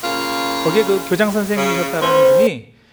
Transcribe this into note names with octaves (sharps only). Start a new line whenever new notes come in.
C#3 A#3 F4
C#3
A2 B3 C#4 C5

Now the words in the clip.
거기에 그 교장 선생님이셨다는 분이